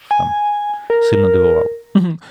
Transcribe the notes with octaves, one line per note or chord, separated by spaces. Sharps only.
G#5
A#4